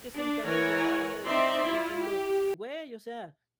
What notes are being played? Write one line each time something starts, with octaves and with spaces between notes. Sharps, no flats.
D4
E3 A#4 C#5 F#5 G#5
C4 D#4 D5 E5 C6
E4 F4
G4